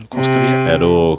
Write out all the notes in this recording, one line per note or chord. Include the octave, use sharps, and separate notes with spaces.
C3